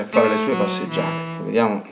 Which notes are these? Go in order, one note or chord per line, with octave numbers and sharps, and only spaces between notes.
A3
F#3
E3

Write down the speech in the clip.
a fare le sue passeggiate. Vediamo